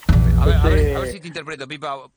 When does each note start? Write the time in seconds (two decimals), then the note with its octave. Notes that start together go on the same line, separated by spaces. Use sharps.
0.09 A#1 E2